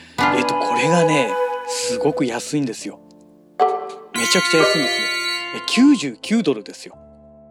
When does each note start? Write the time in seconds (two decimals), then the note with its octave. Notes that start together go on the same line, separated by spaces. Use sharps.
0.18 B3 D4 F4 B4 G#5 B5
3.60 G4 A4 F#5
4.16 F4 B6 C#7
4.60 G4 B4 D#5